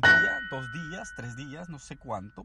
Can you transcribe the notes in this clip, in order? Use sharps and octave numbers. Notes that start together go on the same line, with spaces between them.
F#6 A#6